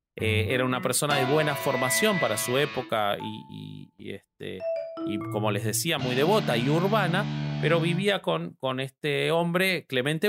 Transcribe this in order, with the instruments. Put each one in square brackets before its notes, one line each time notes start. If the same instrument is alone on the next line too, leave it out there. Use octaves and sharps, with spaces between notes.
[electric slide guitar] G2
D4
F#3
[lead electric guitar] E4 C#5 [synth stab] F#4 F#6 [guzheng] F5 [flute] C6
[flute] B6
[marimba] A5
E5
D5
E4
A#2
[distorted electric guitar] D2 F5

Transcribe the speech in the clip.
eh, era una persona de buena formación para su época y, y- y, este, y como les decía, muy devota y urbana, pero vivía con, con este hombre, Clemente